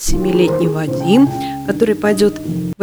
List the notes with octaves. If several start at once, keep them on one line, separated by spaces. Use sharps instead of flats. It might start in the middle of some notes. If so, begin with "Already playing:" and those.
D#2 D#3 F4
G4
G#4
A#4
D#2 D#3 C5
G#4
C#2 C#3 C5
G5
G#5
C#2 C#3 G5
G2 D#3
G2 D#3 D#5
F2 C3 D#3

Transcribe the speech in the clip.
семилетний Вадим, который пойдет в